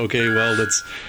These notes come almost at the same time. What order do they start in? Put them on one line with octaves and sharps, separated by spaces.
F#6 G#6 F6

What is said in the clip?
Okay, well, let's